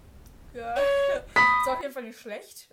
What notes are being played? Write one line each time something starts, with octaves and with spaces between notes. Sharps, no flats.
C#5
B5 D#6 B6